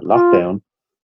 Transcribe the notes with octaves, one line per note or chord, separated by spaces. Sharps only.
F4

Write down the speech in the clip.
lockdown,